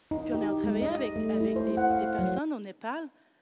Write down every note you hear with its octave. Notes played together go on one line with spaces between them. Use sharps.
D#4
G4
G#3
D#5
A3
E4
C5
F#5
F5
F#3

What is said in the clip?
puis on a travaillé avec, avec des, des, personnes au Népal.